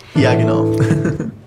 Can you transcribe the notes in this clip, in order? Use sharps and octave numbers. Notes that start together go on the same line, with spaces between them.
A2 E3 D4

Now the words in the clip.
Ja, genau.